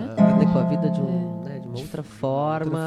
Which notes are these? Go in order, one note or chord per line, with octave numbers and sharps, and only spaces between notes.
F3 G#3 E5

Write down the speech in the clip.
Lida acredito. com a vida de, um, né, de uma outra forma.